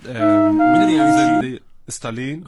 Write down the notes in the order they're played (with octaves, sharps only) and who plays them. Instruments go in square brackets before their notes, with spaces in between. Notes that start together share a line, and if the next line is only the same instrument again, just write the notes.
[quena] D#4 [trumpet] E5
[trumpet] F5
F5